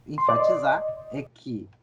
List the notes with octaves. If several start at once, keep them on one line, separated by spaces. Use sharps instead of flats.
C6
D5
D#5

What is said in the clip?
enfatizar é que